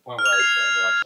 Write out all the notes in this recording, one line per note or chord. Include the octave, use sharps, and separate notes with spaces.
F6
F7
G#6
C7